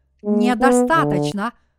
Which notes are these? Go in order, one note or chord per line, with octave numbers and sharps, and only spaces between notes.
G#3
B3
D3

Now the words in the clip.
недостаточно